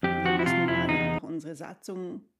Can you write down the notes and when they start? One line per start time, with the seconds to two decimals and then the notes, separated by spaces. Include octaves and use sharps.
0.03 F2 G4
0.25 F3 F#4
0.39 E4
0.46 C3 F4
0.68 F2 E4
0.89 E2 D#4